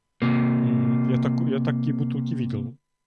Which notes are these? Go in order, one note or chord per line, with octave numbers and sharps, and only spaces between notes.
C3 A#3